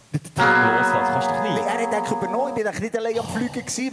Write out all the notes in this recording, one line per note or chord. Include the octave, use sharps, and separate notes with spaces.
F#3 A#3 B3 G#4